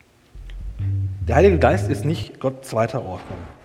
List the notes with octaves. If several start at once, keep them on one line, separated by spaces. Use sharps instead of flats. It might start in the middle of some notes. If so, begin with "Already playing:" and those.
F1
G1
G2
E2
G#2